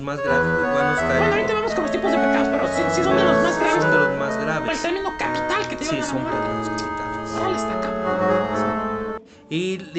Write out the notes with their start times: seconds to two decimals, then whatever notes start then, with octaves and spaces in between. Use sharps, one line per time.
0.17 C#5
0.27 E2 B4
0.45 B4
0.62 B3 C#5
0.80 F#5
0.97 E2 E5
1.33 G#3
1.69 A3 D#5
1.83 C#5
1.94 D#5
2.04 C#4 E5
2.16 F#5
2.39 F#2 F#5
2.51 E5
2.63 D#5
2.74 E3 E5
3.10 A3 C#5
3.45 D#4
3.59 G#4
3.70 A4
3.81 F#3 B4
4.16 A3
4.28 D#5
4.52 D#4
4.87 D#4
5.23 B2
5.58 B2
5.93 D#4
6.29 A2 G#4
6.64 D#4
6.99 A2
7.35 A3
7.70 F#3
8.05 G#2 F#4
8.20 F#4
8.29 G#4
8.40 A3
8.52 A4
8.76 G#3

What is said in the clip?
más graves, pues, bueno, está Bueno, ahorita vamos con los tipos de pecados, pero sí, sí son de, los más graves. Son de los más por el graves. término capital que te llevan Sí, a la son muerte. pecados capitales. Órale, está cabrón. Sí. Y,